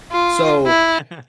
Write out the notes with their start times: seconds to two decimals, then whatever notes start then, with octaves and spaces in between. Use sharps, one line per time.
0.11 F4
0.66 E4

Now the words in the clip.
So,